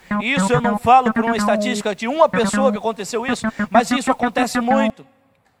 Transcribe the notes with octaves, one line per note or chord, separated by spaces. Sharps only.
G#3
F#3
G3
D3
G#3
A3
A#3
A#3
G#3
A3
G#3
F#3
G3
G#3
B3
A3
G#3
A#3
B3
C4
B3
C4
B3
A3